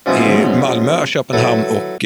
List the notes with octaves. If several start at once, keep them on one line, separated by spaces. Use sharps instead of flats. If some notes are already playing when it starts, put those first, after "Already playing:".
G#2 C#3 F3 F#3 B3 E4
F#3 E4 A4 B4